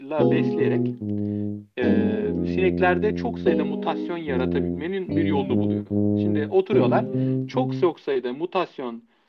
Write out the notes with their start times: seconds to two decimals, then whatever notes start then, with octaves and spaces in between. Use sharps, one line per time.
0.19 C3 G#3 B3 F4 G#4
0.60 B2
1.01 G#2
1.82 G2 G#3 B3 D#4 G#4
2.23 F2
3.46 G3 B3 D#4 G#4
4.28 F2
5.09 G2 D#3 G3 D4
5.50 G#2
5.91 G#2
6.73 B2 D#3 G#3 C4 D#4 G4
7.14 C3
7.54 C3